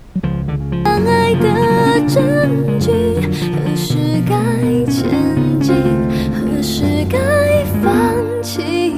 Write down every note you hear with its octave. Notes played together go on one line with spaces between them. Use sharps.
F#3
C#2 F3
D3
C#3
F3
F#2 F#3
C#3 F3
F3
C#3 F#3
C#4
D4
C#3
D4
C#3 C#4
G#3
F2
A3
D3 F#3
F3
D3
F3
B2 D3
F3
B2
A3
D2 B3
C#4
D2
B3
C#4
C#3 B3
C#4
C#2
A3
D2
D2
F#2
F#2
D2
G#3
D2 B3